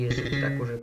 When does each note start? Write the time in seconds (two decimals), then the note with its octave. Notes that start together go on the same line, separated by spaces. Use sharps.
0.10 A#2
0.18 B2
0.25 A#2
0.32 C#3